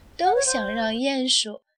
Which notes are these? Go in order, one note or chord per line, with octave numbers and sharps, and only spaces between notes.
F#5
C#5
C5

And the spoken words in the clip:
都想让鼹鼠